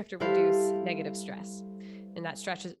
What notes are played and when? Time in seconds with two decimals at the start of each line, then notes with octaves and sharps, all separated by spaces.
0.20 G3 E4 A4 B4 C5 F5